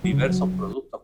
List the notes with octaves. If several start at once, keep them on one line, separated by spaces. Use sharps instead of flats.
F#3
C#3
D#3
F#3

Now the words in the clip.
diversos productos